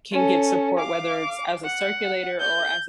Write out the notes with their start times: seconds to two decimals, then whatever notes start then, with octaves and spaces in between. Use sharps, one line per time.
0.12 C#4 A4
0.79 F5 D6
1.64 F#5
2.40 G6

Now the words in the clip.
can give support whether it's as a circulator or as